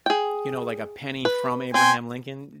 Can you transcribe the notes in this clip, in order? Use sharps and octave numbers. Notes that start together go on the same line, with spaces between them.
G#4 G5
B4
C4 G5 G#5 C6